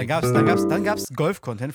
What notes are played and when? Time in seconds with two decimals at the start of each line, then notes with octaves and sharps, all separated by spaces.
0.23 B2
0.35 A2
0.46 G2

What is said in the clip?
Dann gab's, dann gab's, dann gab's Golf-Content.